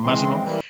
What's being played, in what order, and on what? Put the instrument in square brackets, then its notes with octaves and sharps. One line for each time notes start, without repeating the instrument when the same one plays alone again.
[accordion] C#3 E3 G#3 C4 C6
E3 G3 A#3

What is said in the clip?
máximos.